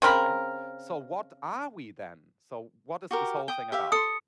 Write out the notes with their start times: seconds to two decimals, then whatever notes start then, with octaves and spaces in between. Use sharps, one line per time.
0.02 C#3 C4 A#4 B5
3.11 F#4 G4 A#4
3.48 G5 D#6
3.72 G4 E5 F5
3.92 A4 C6 D#6 C#7